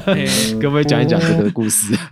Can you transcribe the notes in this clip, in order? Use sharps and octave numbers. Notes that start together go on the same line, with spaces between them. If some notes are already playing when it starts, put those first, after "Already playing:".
G2
A2
D3
E3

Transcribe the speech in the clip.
可不可以讲一讲这个故事？